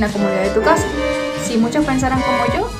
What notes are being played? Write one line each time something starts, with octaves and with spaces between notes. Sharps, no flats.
E3 D4 C5 E5
G#3 F4 G4 A4 A6
D4 D#4 C5 D5
D#3
C#5 D5 F#5 B5 C6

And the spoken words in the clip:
la comodidad de tu casa. Si muchos pensaran como yo,